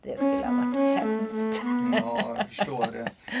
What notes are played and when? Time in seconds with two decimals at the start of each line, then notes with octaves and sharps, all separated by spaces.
0.18 C#4
0.47 B3
0.76 C#4
1.05 A3
1.34 A3
1.63 B3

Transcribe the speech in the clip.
Det skulle ha varit hemskt. Ja, jag förstår det.